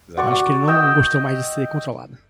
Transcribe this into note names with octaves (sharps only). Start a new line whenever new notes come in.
F#4 D5 C#6
D#5 G5 E6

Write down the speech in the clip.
Eu Exatamente. acho que ele não gostou mais de ser controlado.